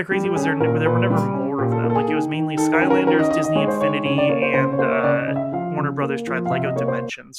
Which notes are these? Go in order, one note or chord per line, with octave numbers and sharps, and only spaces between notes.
G3 G4
G4
C#4 G#4
A4
A#2 A#4
A#2 B4
G3
C#4
A#2 G4
A4
A#3
A4
G#4
D#3
D#3
D#3 A4
A#4
C#4
A#4
D#3 A#4
D#5
D#3 D#5
D#5
G#3 C#5
C5
D#3 C#5
C#3 C#5
D5
A#3 C#5
C5
C#3 C5
C#5
A#3 C5
C#5
C#3 D5
D#5
C#3
E5
F3 F5
C#3
A#3
F3
F5
C3 E5
D#5
A#3 C#5
C5